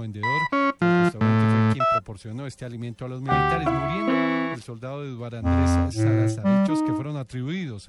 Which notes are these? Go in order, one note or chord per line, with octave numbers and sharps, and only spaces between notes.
B5
C#4
F3
A2
E5
D2 G4 F#5
E4 C#6
E3 C4
F2
A2
G3
D#4